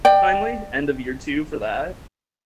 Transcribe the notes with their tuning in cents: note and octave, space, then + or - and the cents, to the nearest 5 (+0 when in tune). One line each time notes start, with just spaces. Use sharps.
D5 +25 G5 +0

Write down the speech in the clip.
finally, end of year two for that.